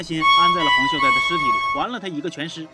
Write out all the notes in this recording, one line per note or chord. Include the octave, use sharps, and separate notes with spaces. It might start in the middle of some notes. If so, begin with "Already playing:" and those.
C#6
B5
C#6
C#6